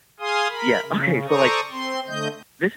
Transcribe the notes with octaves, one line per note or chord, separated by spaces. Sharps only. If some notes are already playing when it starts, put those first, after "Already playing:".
G#4 F5 G#5 C6 D#6
A#4 B5
C#3
A4 C5 D5 A#5 C#6 D#6
C4 C6
D3 A3 D#5 G6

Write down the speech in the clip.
Yeah. Okay. So like, this